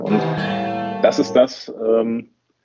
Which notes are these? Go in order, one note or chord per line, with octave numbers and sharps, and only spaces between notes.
D#2 G#2 C3 E3 B3
A2 G3 A3 A#3
F#2 A2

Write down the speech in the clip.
Und das ist das, ähm,